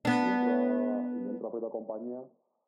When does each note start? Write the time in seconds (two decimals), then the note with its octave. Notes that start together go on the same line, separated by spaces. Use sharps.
0.05 B3 D4